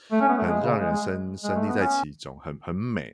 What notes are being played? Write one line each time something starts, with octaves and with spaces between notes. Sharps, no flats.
A3
C#4
B3
A3
G#3
C#3
G#3
G#3
G#3
A3
B3
C#4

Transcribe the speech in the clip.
很让人身身历在其中，很很美。